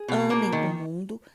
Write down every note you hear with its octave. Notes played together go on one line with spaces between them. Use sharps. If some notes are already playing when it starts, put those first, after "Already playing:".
Already playing: G#4
B2
A#3
D#3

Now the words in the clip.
amem o mundo,